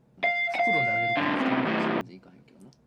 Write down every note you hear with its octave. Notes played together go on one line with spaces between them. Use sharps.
F5
F5 F#5
B1 D3
D2 C3
D#2 A2